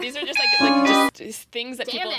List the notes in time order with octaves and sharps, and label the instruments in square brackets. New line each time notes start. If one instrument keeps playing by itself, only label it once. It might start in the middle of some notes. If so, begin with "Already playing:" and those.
[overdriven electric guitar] G#5
[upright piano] C#4 D4 [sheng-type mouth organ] F4 C#5 D5
[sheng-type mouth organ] G4 D#5 D#6 [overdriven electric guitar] B4